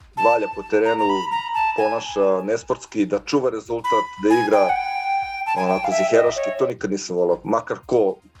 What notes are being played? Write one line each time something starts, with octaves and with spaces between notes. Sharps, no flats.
A5
A#5
A#5
B5
A#5
A5
G#5
B5
G#5
G5
F#5
G5
A5
G#5
G5
F5
E5
D#5
C#5